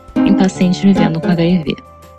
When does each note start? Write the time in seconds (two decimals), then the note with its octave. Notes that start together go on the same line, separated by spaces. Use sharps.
0.16 D2 C4 D#4
0.55 D3
0.95 D3 G#3 C4
1.23 F3 G#3
1.36 D2